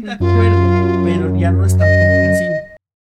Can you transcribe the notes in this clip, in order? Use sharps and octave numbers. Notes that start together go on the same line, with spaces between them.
F#2 F4
D#5